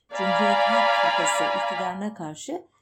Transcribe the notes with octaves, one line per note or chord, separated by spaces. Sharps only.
D5 F5 G#5 A#5 B5